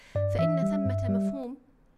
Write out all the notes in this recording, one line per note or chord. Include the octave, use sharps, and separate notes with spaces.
G2 D5
E3 E5
G3
G2
G3